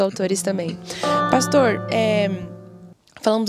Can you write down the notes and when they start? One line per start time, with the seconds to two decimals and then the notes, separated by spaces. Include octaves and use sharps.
0.13 A2 F3 F#3
1.03 D4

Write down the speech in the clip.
autores também. Pastor, é Falamos